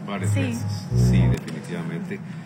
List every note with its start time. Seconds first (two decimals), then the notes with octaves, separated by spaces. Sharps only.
0.17 G#2
0.88 B1 B2